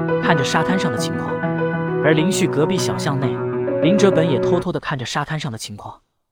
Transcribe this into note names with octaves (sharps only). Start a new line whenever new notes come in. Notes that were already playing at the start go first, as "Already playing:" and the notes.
Already playing: E3 F#4
B4
B3
B4
B3
B3
B3
E3
B3
B4
E3
B4
E3
F#4
F#4
F#3
B2
B2
F#3
B2
F#3
B2
B2
B2
B2
C#4
C#4
B2
C#4
F#3
B2